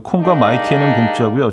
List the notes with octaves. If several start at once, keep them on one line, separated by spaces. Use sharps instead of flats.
G3 G#3 A#3 D4 D#4